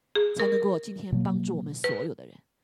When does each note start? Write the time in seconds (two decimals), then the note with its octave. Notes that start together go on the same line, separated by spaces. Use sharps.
0.16 G#4
0.40 A#4
1.12 B2 F#3 A#3
1.84 B4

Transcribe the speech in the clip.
才能够今天帮助我们所有的人。